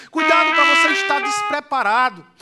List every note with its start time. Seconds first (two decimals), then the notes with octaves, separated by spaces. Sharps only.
0.18 D#4
0.52 E4
0.88 G4
1.23 G#4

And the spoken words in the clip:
Cuidado para você estar despreparado.